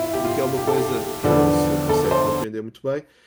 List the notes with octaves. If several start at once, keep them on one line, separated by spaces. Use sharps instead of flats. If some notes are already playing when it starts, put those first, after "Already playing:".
Already playing: E4 F4
G4
F4
G4
A4
G4
E2 D3 F3 B3 D4
A4
C5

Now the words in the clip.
o que é uma coisa que não se consegue compreender muito bem